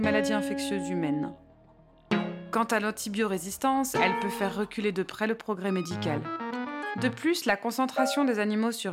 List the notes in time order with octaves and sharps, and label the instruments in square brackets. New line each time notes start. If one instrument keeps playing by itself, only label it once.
[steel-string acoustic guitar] C#4
[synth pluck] F3 G#3 [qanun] C#5
[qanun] A#3 A4 A#4
[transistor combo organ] D#6
G#2
A#2
E4
A#3
B3
D4
G#4
A#2
[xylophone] C#5 D#5 G5 F6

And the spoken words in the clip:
maladies infectieuses humaines. Quant à l'antibiorésistance, elle peut faire reculer de près le progrès médical. De plus, la concentration des animaux sur